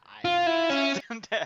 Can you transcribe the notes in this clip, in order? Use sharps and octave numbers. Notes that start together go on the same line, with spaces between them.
F4
E4
C#4